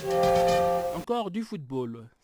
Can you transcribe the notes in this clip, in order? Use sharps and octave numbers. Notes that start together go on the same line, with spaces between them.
F3 G4